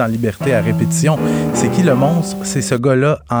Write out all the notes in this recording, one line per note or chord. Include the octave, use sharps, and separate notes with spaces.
E3 C#5 E5
D#2 G#3 A#3 B3 D4
B2 G3 B3 F4 G4 G#4
G3 C4 F#4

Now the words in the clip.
en liberté à répétition. C'est qui le monstre? C'est ce gars-là